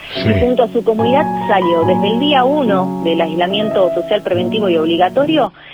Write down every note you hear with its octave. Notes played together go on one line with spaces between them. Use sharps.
C#3 F#3 E5
A#2 F#3 G#5
G#5
A#5
B5
A#2 F#3 G#5
C#3 F#3
C#3 E3 E5
D#5
E5
A#2
F#3
C#3 E3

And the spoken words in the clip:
y junto a su comunidad salió desde el día uno del aislamiento social preventivo y obligatorio